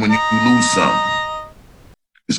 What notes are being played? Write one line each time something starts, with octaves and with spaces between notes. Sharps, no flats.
D#5 A#5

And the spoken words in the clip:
when you lose some, it's